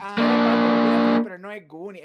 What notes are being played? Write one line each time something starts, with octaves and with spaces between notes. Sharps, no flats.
A#3 D4